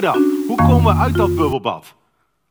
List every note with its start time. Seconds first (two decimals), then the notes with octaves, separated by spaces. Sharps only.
0.14 C#4 D4 F#4
0.58 F2 D#3 A#3 F5 A#5 C#6
1.15 F4